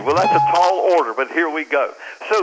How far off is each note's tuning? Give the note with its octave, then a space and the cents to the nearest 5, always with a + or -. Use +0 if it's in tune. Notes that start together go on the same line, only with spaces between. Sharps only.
G#5 +25